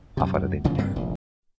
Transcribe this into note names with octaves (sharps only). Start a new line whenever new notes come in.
F#2 C3
F#2
B1 A#2 C#3 F3
G2 G3 A#3 C4
F1 A#1